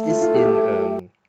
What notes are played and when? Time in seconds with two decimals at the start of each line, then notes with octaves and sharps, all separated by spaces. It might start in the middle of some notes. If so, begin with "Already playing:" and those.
Already playing: A3
0.09 F4
0.22 F4
0.34 G4